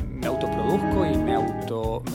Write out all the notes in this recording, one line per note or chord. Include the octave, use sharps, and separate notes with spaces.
G2 D#3 G3 C#4 E4 G#4
D#4
D#4
G4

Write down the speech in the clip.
me autoproduzco y me auto.